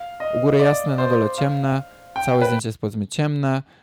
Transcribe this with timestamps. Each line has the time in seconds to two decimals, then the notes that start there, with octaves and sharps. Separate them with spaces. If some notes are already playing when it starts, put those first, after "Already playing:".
Already playing: F5
0.20 D#5
0.59 D5
0.98 C5
1.38 F5
2.16 G5
2.42 B4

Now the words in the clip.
U góry jasne, na dole ciemne, całe zdjęcie jest powiedzmy ciemne,